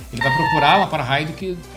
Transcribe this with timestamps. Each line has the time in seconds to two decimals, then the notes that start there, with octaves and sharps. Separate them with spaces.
0.21 A#5 A#6
0.42 A5